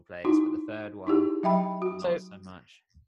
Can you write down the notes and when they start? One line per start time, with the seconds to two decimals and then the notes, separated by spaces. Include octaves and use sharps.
0.25 D#4 E4 F#4
1.07 D#4 E4 G4 G#4
1.43 F#3 E5 G5 B5
1.82 F#4